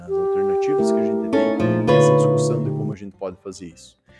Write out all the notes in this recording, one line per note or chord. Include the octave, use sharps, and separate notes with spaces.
G4
A3 E4 A#4
C#4 D#4 A4
A#2 F3 A3 G#4
B2 D3 F4 B4 C#5 D5
G4